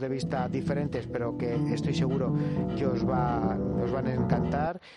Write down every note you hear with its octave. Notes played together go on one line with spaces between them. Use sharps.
B3
A1
G2
E3
A1
E2
B2
B3
D4
E2
D3
A3
E2
A1
G2
D3
B3
B1
A2
G3
B1
D2
D3
G3
B3
B1
B2
A3
B1
E1